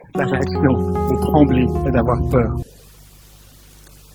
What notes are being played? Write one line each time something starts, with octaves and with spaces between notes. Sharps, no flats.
F#3 F#4
F2
F2 G#4
F#3
D#2 G#4
G3
F#4
D#2
F4
D#3
B1 F4
B2
B1
B2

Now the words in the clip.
la réaction de trembler et d'avoir peur.